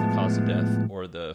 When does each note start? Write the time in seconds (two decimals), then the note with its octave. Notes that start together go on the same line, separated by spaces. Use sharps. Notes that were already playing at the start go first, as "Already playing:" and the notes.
Already playing: A2 F3 G#3 B3 A5